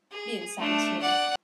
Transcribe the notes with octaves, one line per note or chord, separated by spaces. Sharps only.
G#4
A3 D4
D5 F#5